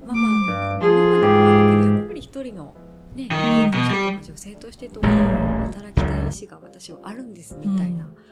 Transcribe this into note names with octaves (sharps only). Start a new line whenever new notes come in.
D6
G2
F3 F4 G#4
G#2 E3 G4
D#3
B2
G3
D1 A1 A#2 G3
C#2 F#2 D3